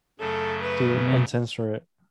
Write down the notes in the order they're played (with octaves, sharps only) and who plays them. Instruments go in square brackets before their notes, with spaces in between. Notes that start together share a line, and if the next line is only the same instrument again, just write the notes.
[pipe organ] F#2 C#3 F#3 A3 [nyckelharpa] A4
[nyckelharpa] B4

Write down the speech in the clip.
to Man. uncensor it